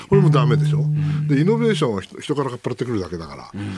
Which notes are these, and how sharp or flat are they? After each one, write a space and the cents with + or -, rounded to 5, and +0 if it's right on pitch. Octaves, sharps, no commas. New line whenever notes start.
D3 +35